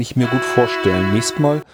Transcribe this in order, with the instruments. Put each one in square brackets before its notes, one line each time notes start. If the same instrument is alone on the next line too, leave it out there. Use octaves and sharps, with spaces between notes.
[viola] E4 F#4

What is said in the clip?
ich mir gut vorstellen. Nächstes Mal